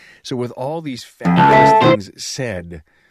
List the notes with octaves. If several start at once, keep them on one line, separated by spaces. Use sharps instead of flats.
F2
C#2 A5
A4 D5 E5
B2 D#3 E4 C5